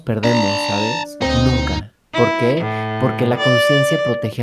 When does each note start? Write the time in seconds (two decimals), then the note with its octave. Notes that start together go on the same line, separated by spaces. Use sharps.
0.24 D4 A5 A#5
1.22 D2 B2 C4 D#4
2.14 E4
2.60 A2
3.37 D5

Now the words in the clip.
perdemos, ¿sabes? Nunca. ¿Por qué? Porque la conciencia protege